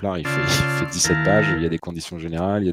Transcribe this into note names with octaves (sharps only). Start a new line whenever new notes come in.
C#3 F4 D5 A5 C6 E6
D#2 E4 A#4 F5 A5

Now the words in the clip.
il fait, il fait 17 pages, il y a des conditions générales, il y a